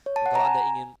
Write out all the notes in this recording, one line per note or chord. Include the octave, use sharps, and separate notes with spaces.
C#5
A5
F#5
A#5
G#5